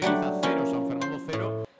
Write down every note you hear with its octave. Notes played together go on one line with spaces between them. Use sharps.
F#3 G3 A3 D4
F3 A#3 C#4 E4
C5
A2